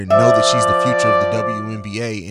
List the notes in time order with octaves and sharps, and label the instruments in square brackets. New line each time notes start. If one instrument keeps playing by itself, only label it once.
[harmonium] F3 [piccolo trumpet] D5 [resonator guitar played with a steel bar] E5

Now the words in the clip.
and know that she's the future of the WNBA